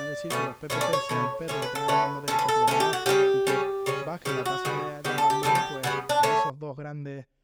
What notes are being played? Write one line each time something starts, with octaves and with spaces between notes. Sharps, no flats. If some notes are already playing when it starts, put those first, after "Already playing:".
Already playing: D5
B2 A3 C#4
B2 A3 C#4 C#5
D5
C#5
B2 A3 C#4
D3 A3 C#4 C#5
B4
A4
D3 A3 C#4 B4
D3 A3 C#4 A4
B4
A4
D3 A3 C#4 A4
G4
F#4
C#3 G3 C#4 G4
C#3 G3 C#4
C#3 G3 C#4
C#3 G3 C#4 G4
F#4
C#3 G3 B3
C#3 G3 B3 G4
A4
G4
C#3 G3 B3 A4
G4
C#3 G3 B3 F#4
D4
D3 A3 C#4 C#5